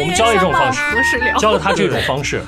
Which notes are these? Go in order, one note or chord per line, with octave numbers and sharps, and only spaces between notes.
C#5
C5
D4
A#5
A5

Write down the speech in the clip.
我们教了一种方式？教了他这种方式。